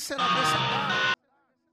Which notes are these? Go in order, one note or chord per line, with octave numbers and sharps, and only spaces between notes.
F3 F#3
D#3
C2
F#4 C5